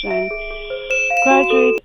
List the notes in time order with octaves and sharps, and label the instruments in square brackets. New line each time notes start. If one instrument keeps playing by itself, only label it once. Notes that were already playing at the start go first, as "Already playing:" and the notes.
Already playing: [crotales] D7
[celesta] E5
G#4
G#4
C5
[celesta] C5 [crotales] E7
[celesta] F5
[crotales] E7
[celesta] F#4
[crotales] E7
[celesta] A4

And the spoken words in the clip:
and graduate